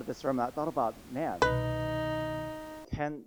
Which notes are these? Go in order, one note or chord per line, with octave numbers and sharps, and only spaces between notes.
C2 B2 D#3 D#4 B4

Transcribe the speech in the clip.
of the sermon, I thought about, man, can